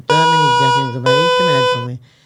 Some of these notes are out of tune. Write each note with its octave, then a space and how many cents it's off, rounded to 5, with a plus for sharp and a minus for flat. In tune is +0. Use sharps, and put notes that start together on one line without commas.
B4 -35
B4 +25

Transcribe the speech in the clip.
toda medicación que me ha dicho me la tomé.